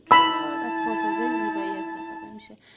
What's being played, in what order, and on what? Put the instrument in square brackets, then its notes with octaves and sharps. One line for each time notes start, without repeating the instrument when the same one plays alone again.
[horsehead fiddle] E4 A5 [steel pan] B5 E6